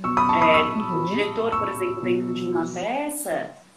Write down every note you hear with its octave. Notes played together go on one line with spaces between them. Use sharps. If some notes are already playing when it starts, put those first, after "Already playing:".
B2 F#3 C#6 E6
B5 D#6
A5 C#6
B5 D#6
C#6 E6
C#6 E6
B2 F#3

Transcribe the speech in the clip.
É, uhum. O diretor, por exemplo, dentro de uma peça,